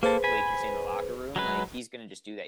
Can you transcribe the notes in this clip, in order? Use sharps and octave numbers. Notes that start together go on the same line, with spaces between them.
A#3 G#4 A4 B4 C5
G#5 B5
F#3 G#3 B4